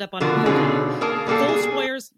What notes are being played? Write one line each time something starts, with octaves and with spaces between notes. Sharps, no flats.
B2 D3 F3 F4 F#4 A#4
B2 D3 C#4 D#4 F4 G#4
A#3 G#4 A#4 A5
B2 G3 A#3 G#4 A4
G#4